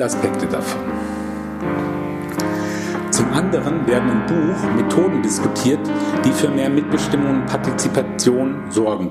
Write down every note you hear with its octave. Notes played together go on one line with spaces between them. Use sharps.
D4
G#2 G3 C4
B3
C4
D#2 D#3 G#3
G2 D3 F3
G#2 F3 G#3 D#4
D#4
F4
C2 C3 F3 G#3
C2 B2 G#3
G2 D#3 G3 D#4
D4
D4
G#2 D#3 G#3 C4
D#4
D4
G2 F3 G#3 D#4
C2 C3 D#3 G#3
G2 F3 G#3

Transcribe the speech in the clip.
Aspekte davon. Zum anderen werden im Buch Methoden diskutiert, die für mehr Mitbestimmung und Partizipation sorgen